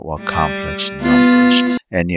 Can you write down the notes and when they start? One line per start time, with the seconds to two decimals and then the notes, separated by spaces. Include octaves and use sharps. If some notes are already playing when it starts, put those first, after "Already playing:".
0.21 G3
1.01 B3 F4